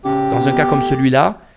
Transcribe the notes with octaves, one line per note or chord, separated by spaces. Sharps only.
C#3 G4
B3
A3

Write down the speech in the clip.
dans un cas comme celui-là